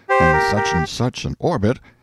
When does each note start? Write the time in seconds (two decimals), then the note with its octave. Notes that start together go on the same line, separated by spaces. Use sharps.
0.09 G4 C5
0.33 A#4
0.56 G4 A#4